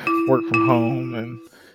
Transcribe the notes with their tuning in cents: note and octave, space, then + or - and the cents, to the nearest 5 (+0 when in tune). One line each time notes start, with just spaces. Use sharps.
E4 +10
E4 +10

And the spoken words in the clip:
work from home and